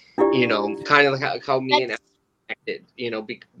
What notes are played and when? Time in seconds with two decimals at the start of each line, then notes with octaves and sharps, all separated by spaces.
0.18 D4 E4 F4 G4 D5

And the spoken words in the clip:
You know kind of like how, how me and connected you know be,